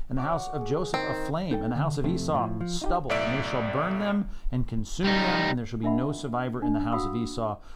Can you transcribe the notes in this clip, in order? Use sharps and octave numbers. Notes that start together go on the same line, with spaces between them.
F#4 D6
G#4
D#3 C4
D#4 A4 G5
D3
F2 C3 A3
A2 F3
F3
D#4 F4 G4
B1 A2 D5 E5 D7
G3 D#4
D4 A#4 D#5 E5 F#5 B5
D4 D#5
F#4 F5 F#5 B5 D#6 E6